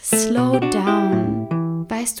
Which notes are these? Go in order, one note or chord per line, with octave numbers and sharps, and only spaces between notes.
A3
B2
G4
D4 F#4
E4 G4
A2
E3